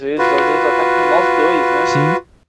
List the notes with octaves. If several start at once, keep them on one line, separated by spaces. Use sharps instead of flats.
F4 F#4 B4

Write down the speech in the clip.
vezes, às vezes até com nós dois, né? Sim.